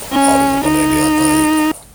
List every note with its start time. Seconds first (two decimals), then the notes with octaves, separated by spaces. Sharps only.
0.12 C#4
0.63 D#4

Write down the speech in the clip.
aurinkopaneelia tai,